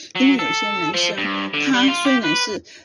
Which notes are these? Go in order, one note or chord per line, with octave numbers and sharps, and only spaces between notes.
F#3
A4
F3
G2
D3
G3
F4
G4
B4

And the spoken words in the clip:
因为有些男生他虽然是